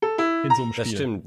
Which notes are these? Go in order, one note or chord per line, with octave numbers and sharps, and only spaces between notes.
A4
E4
A#5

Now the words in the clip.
in so einem Spiel. Das stimmt.